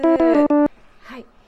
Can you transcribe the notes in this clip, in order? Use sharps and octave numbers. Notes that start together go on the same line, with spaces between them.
E4
E4
D4
D4